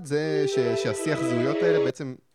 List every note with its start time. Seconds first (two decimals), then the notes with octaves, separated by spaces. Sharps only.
0.19 G4
0.47 A4 B4 E5
0.92 E4 B4 D#5 E5
1.44 G#4 C#5 D5 A#5